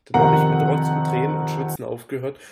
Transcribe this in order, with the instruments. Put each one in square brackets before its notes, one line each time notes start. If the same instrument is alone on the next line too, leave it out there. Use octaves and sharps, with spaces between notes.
[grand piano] F2 C3 D#3 F#5 A#5